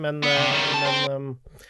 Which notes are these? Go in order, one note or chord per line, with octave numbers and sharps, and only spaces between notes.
B3
C3
D#3 G3
A5
C5 G5